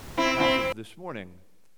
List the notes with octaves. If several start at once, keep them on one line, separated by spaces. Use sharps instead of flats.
C4 E4
C4 E4